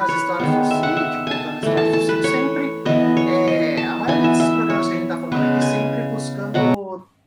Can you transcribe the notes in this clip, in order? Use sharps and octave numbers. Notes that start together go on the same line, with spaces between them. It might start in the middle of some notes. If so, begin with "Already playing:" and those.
Already playing: E3 B4
C#5
D#3 G#3 B3
E5
F#5
E5
G#5 A5
E3 A3
A5
A5
B4
C#5
E3 B3 D#5
C#5
D#5
A5
E3 B3 G#5
E5
E5
C#5
C#3 G#3 B3 B4
G#5
B2 F#3 B3 F#5